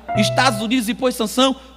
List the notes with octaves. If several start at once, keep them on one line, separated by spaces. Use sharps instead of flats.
F5
B2 E5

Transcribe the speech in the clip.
Estados Unidos impôs sanção,